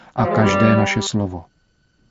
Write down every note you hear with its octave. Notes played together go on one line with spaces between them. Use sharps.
F#3
F3
G#3
B2
G3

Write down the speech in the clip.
a každé naše slovo.